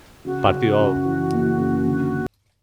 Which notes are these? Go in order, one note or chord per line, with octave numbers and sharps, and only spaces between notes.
C#3 F#4
C#3
F#2
E3
F#1
C#3
D3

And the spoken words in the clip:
partido hau